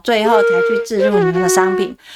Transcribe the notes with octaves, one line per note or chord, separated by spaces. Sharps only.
G#4
A#4
C5
G#4
F#4
F#4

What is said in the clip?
最后才去置入你们的商品，